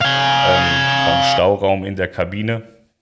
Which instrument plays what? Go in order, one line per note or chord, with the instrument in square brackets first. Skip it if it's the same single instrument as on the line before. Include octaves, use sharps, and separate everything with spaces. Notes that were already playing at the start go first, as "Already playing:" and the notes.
[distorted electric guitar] F5 G#5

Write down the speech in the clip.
Ähm, kaum Stauraum in der Kabine.